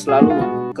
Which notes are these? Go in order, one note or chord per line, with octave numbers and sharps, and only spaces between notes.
B2 G#4
G#3 F#4
F4
B3 F#4
B2